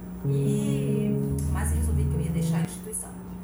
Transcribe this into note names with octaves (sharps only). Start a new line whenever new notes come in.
C#3
G#3
C#3
G#3
C#3
D#2
D#2
D#2
C#3
E3
E3